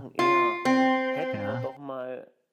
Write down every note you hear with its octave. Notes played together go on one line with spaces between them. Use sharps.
F4
C4